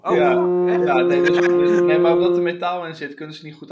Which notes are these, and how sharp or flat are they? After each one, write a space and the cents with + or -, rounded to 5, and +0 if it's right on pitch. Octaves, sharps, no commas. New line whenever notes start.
F3 +40
F3 +10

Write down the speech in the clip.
Oh, Ja. fuck, echt? ja, nee, dus, dus- nee, maar omdat er metaal in zit, kunnen ze niet goed